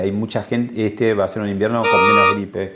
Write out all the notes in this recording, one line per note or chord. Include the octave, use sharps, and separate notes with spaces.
A#4 A#5 D6 D#6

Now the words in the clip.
hay mucha gente, este va a ser un invierno con menos gripes